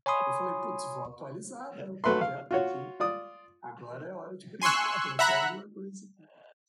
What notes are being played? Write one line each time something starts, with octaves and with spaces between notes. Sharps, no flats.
C#5 G#5 B5 C6 D#6
F#3 A3 B4 E5 C6
F5
F4 F#4 C#5
F4 D5 D#6
G#5 C6 C#6 E6 F#6
E5 F#5 A#5 B5 F#6